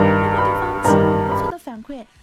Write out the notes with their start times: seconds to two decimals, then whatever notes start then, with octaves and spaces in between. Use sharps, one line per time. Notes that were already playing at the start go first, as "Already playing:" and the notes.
Already playing: G2 D#3 G3 A#5
0.38 B5
0.84 G2 D#3 G3 A#5
1.32 B5